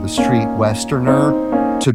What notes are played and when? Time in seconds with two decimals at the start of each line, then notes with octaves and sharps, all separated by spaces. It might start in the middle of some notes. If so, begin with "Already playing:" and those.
Already playing: A#2 D#4
0.17 A#3 C#4
1.07 C4 D#4
1.52 A#3 C#4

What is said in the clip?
the street Westerner to